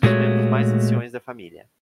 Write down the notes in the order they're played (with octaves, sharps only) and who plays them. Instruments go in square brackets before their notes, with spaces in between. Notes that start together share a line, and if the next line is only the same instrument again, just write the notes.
[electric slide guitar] A#2 G#3 A3 F#4 C#5